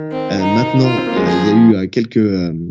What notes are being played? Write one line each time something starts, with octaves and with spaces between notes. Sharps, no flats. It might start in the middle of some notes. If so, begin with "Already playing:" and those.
Already playing: D#3
C4
D#4
F4
C4
A#3
G#3
F3 G#4